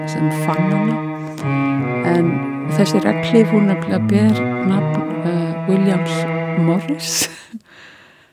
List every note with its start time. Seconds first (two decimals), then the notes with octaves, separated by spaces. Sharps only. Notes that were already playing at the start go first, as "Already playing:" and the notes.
Already playing: D#3
1.40 C#3
1.82 B2
2.24 C#3
2.65 D#3
3.06 E3
3.89 A2
4.30 B2
4.72 D#3
5.14 E3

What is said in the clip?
sem fann hana en þessi reglíf hún er að ber nafn uh, Williams Morris